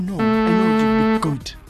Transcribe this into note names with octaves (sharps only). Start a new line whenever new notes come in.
A3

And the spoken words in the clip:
know I know it will be good.